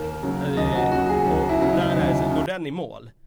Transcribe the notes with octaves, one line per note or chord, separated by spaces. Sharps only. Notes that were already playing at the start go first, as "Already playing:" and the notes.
Already playing: D#2 A#4
C#3 F#3
D#2 D#5
F#4
C#3 F#3 F#4
G#4
D#2
E4
C#3 F#3 E4
D#4
D#2
C#3